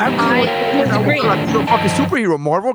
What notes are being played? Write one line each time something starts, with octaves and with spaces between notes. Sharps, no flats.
F3 G#3 B3 D#4 G4
F#4 A#4 C#5 F5 G5
B2 G3
D3 D#3 A3 D4 F4 G#4
F2 D#3 C#4 D#4
G2 D#3 F3 D#5 A5